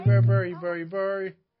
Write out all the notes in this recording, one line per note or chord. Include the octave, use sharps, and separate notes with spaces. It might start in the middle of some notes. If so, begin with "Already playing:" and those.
A#2